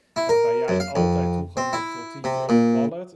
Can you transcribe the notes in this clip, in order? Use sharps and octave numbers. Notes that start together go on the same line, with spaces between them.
E4
A#4
F#2
F5
F2
C4
E4
C3
A#2